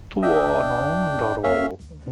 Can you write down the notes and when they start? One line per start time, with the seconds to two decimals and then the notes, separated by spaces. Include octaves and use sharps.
0.23 D4 D#5 E5 G5
1.44 A#3 C#4 E5 F5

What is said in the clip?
とは、なんだろう。